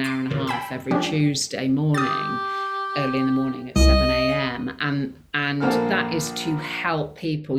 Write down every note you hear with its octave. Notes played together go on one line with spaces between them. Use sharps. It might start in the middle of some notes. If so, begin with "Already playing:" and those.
C6 D6
A#2 C#3
G5 B5 E6
F3 C#4 D4 G4
G4 D#6 A6
C2 D#5
A#1 A#3 A4 C5 G#5 F6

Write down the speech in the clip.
hour and a half every Tuesday morning, early in the morning at 7 a.m. And and that is to help people